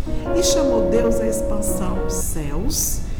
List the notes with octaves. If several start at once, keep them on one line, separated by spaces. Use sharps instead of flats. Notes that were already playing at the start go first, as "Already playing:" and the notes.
B2 A#3 D#4
C#4 F4
C#4 F4
F4
D#4
C#4
D#4
D#4
B2 F#3 B3 D#4 F#4
F#4 A#4